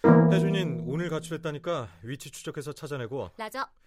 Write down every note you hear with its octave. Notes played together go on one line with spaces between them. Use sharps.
E3 A#3 B3 E4 A#4